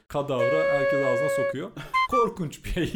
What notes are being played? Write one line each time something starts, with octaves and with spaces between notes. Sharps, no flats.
C#5
C6
D6